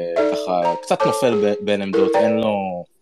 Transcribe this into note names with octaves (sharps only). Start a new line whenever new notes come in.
D#4 A4 D5 E5
C5 A#5
A4 C5 C#5 A5 D6
G#4
E4 A4 A#4
B4 D5 G5 A#5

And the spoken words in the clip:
ככה קצת נופל בין עמדות, אין לו,